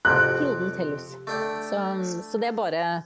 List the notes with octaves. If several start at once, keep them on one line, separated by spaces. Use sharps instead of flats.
F2 C3 F#6
A3 D4 G5